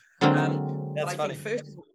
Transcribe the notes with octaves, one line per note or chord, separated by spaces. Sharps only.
D3 F#3 G#3 A#3 C4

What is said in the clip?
Um, That's funny. first,